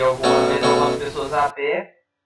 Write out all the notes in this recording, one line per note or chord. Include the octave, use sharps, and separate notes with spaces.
B2 A3 C#4 F#4
B2 A3 C#4 F#4